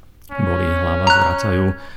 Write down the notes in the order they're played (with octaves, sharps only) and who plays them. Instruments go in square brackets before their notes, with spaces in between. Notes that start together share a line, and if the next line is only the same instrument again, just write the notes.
[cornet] C#4
[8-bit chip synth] A#5 F#6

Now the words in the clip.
bolí hlava, zvracajú